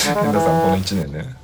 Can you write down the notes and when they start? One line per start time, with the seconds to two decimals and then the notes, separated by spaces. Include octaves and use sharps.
0.05 D3
0.15 G#3
0.24 D3
0.34 E3